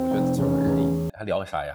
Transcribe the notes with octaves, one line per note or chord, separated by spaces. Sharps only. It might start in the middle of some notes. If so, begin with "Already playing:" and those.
Already playing: C4
F1
E2 C#4
E2